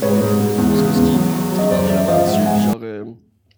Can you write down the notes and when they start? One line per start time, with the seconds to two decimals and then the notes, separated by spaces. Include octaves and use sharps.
0.02 G#2 B4 C#5
0.21 G#2
0.40 G#2
0.58 E2
0.77 C#3
0.95 E2
1.14 F#3
1.34 F#3
1.52 F#3
1.59 D#5
1.70 F#2 C5 D5
1.89 F#2 D5 E5
2.08 F3 D#5 F5
2.27 G#2 E5 F#5
2.45 G#2 F#5 G#5